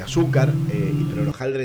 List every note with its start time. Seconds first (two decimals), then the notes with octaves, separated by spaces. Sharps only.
0.08 C3
0.19 C3
0.30 D3
0.42 E3
0.69 E3
0.84 D3
1.00 F3
1.13 D3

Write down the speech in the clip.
azúcar, eh, pero el hojaldre